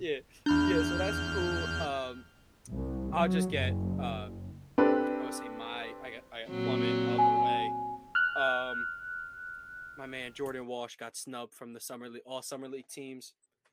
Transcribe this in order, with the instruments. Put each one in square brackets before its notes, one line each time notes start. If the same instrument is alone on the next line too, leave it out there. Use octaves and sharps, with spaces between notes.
[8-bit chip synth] E2 F6 G6 [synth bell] D4 B5
[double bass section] C2
F#3
F#1
[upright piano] C4 D4 G4 A4 B4
[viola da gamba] A#2 F#3 C4
[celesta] G#5
[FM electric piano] F6 F#6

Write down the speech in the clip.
yeah, yeah, so that's cool. Um, I'll just get uh, I would say my I got I got plummet out the way. Um, my man Jordan Walsh got snubbed from the summer league, all summer league teams.